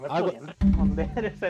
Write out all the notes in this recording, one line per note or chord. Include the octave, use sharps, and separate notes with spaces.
G3
C#4
D#4
G3
D3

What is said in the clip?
me podían responder, esa